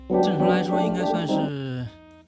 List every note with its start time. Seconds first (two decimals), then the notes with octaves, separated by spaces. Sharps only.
0.10 F#3 B3 D4 G4
0.39 F#3 B3 D4 G4
0.69 A3 D4 G4
0.99 A3 D4 G4
1.29 G3 C4 D#4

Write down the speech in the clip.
正常来说应该算是